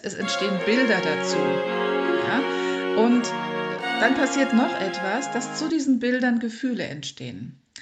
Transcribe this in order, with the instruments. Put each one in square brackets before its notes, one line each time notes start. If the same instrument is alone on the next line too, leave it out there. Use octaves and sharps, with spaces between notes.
[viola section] F3 C4 C#5 F5
A#4 C#5
F#3 C#4
G#4 C5
F#3 A#3 C#4
F4 G#4
F#3 C#4 F#4 A#4
D#3 F#3 A#3 A#4 C#5
F3 A#3 C#4 F#5 A#5
F5 G#5
F3 C4
F5 G#5
D#3 G#3 C4